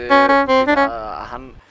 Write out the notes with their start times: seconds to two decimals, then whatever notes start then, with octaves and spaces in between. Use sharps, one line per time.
0.10 C#4
0.29 C#4
0.48 C4
0.67 D4
0.76 C#4